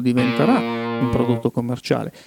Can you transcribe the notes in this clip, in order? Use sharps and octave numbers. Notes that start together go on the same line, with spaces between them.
A#2